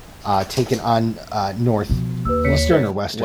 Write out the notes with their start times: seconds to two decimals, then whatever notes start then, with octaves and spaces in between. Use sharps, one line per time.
1.89 B2 F3
2.25 D#2 B4 E6
2.44 C#5 B6 C#7